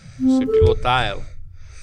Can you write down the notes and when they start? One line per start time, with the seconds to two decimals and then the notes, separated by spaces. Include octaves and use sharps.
0.20 C4
0.47 A4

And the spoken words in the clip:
Você pilotar ela.